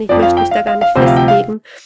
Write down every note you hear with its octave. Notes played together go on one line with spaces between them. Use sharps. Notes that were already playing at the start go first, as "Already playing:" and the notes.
F2 F3 D5
F5
G5
F5
F5
F5
D2 C3 F3 C5
F5
G5
F5